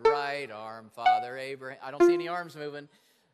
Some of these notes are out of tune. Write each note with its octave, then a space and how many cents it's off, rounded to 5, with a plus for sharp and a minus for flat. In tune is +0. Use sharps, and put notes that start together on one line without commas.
A4 +25
F#5 +0
F4 -5